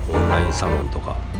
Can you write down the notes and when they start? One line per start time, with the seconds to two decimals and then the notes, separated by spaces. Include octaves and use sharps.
0.13 D3 E3 G#3 A3 D4 A#4
0.30 A#4 C5 C#5 G5 G#5 B5
0.65 G3 A3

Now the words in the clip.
オンラインサロンとか